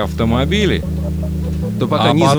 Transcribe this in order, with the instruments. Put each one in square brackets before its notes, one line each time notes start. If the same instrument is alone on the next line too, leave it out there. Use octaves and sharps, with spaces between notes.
[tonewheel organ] D#2 D#3 F#3
D#5
D5
D#2 D#3 F#3 C#5
C#5
D5
D#5
B4
A2 F3 G#3 B4
B4
E5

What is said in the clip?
автомобилей, То пока А не потом-